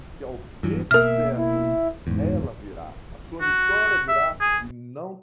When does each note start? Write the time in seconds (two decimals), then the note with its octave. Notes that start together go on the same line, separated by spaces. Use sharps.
0.63 G2 E3 F#3
0.91 B2 A#3 A#4 E5 F6
1.36 E4
2.07 F#1 E2 G#2
3.41 F#4
4.08 E5
4.40 G#4